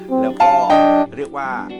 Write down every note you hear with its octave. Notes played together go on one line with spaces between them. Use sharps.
C4
F5 A5
D4 D#5 G5